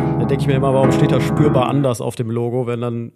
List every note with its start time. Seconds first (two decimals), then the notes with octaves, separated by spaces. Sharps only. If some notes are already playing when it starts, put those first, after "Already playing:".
Already playing: D#2 A#2 C#3 E3 G#3
0.23 A2
0.53 G#2
0.72 G#2
0.83 D#2 A2 C#3 E3 G#3
1.29 A2
1.37 A#2
1.43 A2